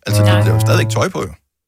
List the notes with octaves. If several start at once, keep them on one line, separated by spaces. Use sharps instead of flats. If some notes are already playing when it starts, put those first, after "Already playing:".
G#2
A2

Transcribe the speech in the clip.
Altså, det, Nej. der er jo stadig ikke tøj på, jo.